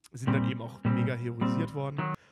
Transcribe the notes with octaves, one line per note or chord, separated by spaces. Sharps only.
A#2 G3 C4
A#2 G3 C4
A#2 G3 C4
D#3 F#3